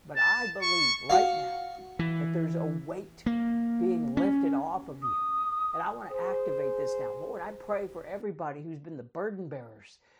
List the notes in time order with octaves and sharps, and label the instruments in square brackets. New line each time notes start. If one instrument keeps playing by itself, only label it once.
[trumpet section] A5
C#6
[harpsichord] F#4 F5
[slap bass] E3
A#3
C#4
[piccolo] D#6
[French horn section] G#4 C5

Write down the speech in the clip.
But I believe right now that there's a weight being lifted off of you. And I want to activate this now. Lord, I pray for everybody who's been the burden bearers.